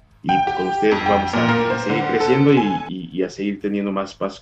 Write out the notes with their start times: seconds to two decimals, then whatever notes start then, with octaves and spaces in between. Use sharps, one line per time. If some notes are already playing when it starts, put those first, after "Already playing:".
0.29 G5
0.47 G4
0.91 F2
1.06 G5
1.33 A#2
1.49 A#3
1.70 C5
1.90 D3
2.20 A4
2.57 G#5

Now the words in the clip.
Y pues con ustedes vamos a, seguir creciendo y, y, a seguir teniendo más pasos